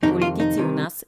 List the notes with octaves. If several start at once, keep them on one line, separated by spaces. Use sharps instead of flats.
F2 C3 D#3 D#4
F4
D#4
C2 C3 D#3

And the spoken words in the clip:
политици у нас